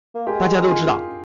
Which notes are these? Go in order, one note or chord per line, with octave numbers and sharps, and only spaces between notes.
A#3
G#3 G4 A#4
A#4
F4 G#4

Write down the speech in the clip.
大家都知道，